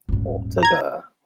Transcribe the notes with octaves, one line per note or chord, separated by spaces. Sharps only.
D#1 G#2
A#5 G#6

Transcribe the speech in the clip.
哦，这个